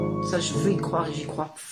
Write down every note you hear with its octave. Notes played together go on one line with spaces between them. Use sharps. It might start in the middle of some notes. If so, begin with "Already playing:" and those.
Already playing: G#1 G#2 F3 G#3 C#6
D#2 C#3 E3 A3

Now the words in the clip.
Ça, je veux y croire et j'y crois,